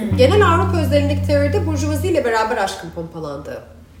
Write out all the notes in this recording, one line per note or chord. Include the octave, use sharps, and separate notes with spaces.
F#2 D4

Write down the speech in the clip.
Hmm. Genel Avrupa özelindeki teoride burjuvazi ile beraber aşkın pompalandığı.